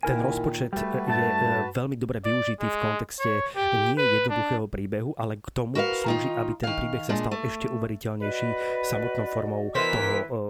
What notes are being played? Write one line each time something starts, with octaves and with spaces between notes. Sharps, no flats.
A#2 D#3 E4 A#4 G#5
G3 A3 F#4 B4
G2 A3 A5
D5
G#3
C#5
G4
B4
D4
F#4 A#4 B4 E5 F5
D#3 D#4 F4
D#3 F5
A#2 G#3 D4
A3
F#4 B4 D5 D#5
E3 B3 A#4 C5 B6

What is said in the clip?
ten rozpočet je e, veľmi dobre využitý v kontexte nie jednoduchého príbehu, ale k tomu slúži, aby ten príbeh sa stal ešte uveriteľnejší samotnou formou toho, e,